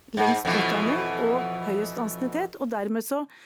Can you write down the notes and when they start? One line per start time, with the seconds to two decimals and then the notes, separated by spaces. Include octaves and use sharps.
0.17 G#2
0.45 F2 B2 E3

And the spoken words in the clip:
lengst utdanning og høyest ansiennitet. Og dermed så,